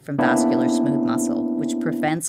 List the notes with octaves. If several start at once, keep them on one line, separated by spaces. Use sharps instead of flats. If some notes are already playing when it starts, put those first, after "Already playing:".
A#3 B3 C#4 D4 E4